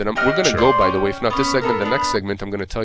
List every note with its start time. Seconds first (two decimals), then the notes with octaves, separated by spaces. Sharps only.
0.16 G4 D#5 F#5 F6
0.57 C5 D5 C6
0.81 C#4 G5
1.30 B3 C#4
1.61 B3 A4 A#4
1.82 B3 D4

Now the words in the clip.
And I'm, we're going to Sure. go, by the way, if not this segment, the next segment, I'm going to tell